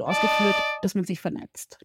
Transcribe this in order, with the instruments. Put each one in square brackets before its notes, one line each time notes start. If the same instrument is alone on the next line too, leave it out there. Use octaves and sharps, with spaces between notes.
[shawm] D5 [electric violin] D#5 A5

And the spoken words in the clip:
ausgeführt, dass man sich vernetzt.